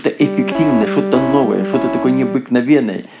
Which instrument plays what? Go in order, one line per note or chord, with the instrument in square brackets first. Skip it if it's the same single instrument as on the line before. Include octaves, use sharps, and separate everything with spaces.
[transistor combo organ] G3
C#4 E4
G3
C#4 E4
G3
C#4 E4
G3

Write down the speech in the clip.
что-то эффективное, что-то новое, что-то такое необыкновенное.